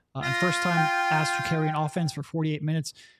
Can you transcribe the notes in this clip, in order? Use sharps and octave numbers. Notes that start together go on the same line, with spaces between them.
F4 A#6
G5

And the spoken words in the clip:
uh, and first time asked to carry an offense for 48 minutes